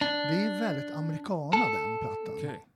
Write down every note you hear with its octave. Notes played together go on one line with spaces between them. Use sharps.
D4
A4